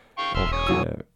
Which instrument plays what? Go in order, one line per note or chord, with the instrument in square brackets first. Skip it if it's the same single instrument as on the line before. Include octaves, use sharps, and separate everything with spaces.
[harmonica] F5 G5 C#6
[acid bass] E1 [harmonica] E5 C6 F6
[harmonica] C#5 G#5 D#6
[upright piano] A1 F#3 E6